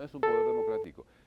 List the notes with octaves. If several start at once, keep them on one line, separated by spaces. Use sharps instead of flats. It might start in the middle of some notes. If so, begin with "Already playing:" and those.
A4